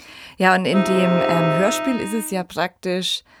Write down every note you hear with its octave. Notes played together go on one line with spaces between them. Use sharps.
G#2 C3 F3 D#4 E5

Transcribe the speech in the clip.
Ja, und in dem ähm, Hörspiel ist es ja praktisch